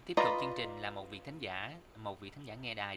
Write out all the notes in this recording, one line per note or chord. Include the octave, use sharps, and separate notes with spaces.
F4 B4 D5 D#5 A#5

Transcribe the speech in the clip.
Tiếp tục chương trình là một vị thính giả, một vị thính giả nghe đài